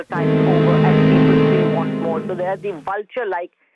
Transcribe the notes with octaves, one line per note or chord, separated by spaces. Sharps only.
G2 B2 D#3 G#3 A3 C4